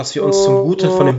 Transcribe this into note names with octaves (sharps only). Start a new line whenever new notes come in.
G3
F#3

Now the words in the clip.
dass wir uns zum Guten von dem